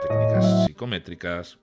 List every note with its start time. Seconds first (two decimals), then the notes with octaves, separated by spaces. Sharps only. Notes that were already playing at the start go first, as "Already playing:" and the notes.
Already playing: C#5
0.09 A2 D#5
0.35 F#3 C4
0.44 E5